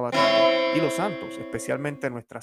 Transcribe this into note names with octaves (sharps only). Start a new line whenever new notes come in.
C4 E4 C#5